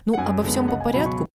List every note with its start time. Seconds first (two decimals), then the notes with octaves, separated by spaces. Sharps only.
0.13 F#5
0.17 F#2 G#5
0.43 D3 G#3 B3
0.68 C#2 F#5
0.80 G#5
0.93 B2 F#3 B5
1.06 C#6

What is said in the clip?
Ну, обо всем по порядку.